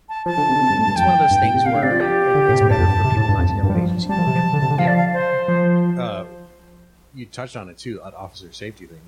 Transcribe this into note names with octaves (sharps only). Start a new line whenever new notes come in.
A5
F3 A5
D3
C3
D3
C3
G2
A2
G2
F2 G5
G2
A2
C3
C3 F5
D3
C3 D5
F3
G4
D3
A2
C3
A2
G2 A5
F2
G2
C3
A2
G2
F2
G2
G3
F3
G3 A5
F3
C3
F3
D3
C3
D3
F3 F5
D5
F5
C5
F3